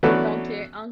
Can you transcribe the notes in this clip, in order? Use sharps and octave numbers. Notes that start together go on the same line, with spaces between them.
E3 F#3 A3 B3 C#4 D4